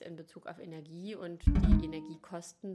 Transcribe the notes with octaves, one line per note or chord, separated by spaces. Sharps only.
D4
F#3
G#3
D#4